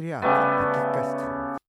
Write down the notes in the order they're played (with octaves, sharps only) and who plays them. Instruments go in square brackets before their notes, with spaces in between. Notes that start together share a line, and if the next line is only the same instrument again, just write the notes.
[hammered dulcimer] C#3 G3 A3 B3